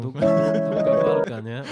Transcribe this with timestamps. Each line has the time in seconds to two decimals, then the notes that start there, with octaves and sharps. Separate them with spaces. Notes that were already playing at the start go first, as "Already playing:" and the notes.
0.22 E3 G#3 C#4 E4 C#5 E5
0.76 D#5
0.87 C#5
0.97 B4
1.07 A#4